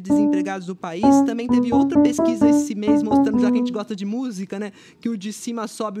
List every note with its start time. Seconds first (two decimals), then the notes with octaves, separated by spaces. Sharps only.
0.10 D4
1.03 C#4
1.49 B3
1.72 C#4
1.95 D4
2.18 E4
2.41 D4
2.87 D4
3.11 C#4
3.33 B3